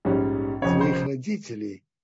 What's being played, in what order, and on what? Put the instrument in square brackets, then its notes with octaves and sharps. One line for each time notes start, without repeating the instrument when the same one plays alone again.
[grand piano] A#1 G#2 G3 C#4
F1 F2 C#3 C#5
C5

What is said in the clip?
своих родителей,